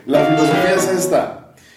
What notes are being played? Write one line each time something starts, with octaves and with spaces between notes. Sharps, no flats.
D#4 F#4 D5 F5
B2 A4
E3 F3 G3 D#4 G4
B2 C#5